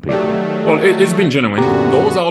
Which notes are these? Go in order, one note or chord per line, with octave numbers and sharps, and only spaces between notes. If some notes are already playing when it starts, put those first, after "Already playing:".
D#3 F#3 A3 G4 D5
F#2 A#2 D3 B3 F#4 G4 A#5